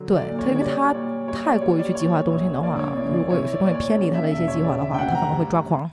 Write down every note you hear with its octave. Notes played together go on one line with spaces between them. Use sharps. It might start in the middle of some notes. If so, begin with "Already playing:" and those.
Already playing: D3 F#3
D5
A#2
C#5
C#5
G3 D5
A#2 C#5
G3 C#5
D5
G3 C#5
D5
A#2 C#5
A#1
A#3 D5
C#5
E4 D5
D5
E4 C#5
D5
A#2 D5
C#5
C#3 D5
E5
E1 E5
C#5
C#3 D5
E5
G5
D2 F#5
A#5
G2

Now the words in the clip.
对他，因为嗯。他太过于去计划东西的话，如果有些东西偏离他的一些计划的话，嗯他可能会抓狂。